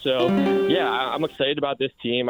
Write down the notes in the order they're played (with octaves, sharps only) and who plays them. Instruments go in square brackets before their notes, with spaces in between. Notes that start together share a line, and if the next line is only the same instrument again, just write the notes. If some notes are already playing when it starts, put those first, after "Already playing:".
[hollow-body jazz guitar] F4
G3
C#4
G4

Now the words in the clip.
So, yeah, I'm excited about this team.